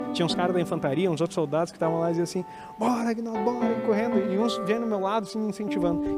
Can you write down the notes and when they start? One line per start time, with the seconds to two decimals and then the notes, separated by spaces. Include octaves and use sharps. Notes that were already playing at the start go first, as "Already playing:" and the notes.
Already playing: B3 D4
0.29 G3 B3
1.83 F#4 A4
3.35 F#4 A4
3.60 A3 C4
4.12 A3 C4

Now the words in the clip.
Tinha uns caras da infantaria, uns outros soldados que estavam lá e diziam assim: bora, Agnaldo, bora, e correndo. E uns vêm no meu lado, assim, me incentivando.